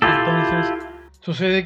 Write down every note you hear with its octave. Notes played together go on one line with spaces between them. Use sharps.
E4 F4 G4 A4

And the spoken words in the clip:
Entonces, sucede